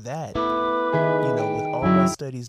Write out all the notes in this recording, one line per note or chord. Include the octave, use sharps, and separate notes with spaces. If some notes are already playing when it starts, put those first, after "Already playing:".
A3 B3 E4 B4 D6
D#3 G#4 E5
G5
F#2 F#3 E4